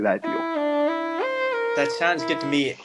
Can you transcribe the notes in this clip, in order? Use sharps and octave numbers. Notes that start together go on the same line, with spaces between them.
E4
D4
E4
C5
A#4
E4